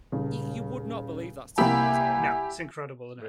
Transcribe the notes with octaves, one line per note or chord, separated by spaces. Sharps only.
D#1 C#3
C2 A#3 G4 E5 G#5 B5